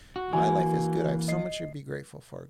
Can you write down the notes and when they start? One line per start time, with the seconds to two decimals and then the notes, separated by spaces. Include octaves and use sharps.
0.16 F#4
0.33 E3 A#3 F#4 G#5
1.28 D#5 C7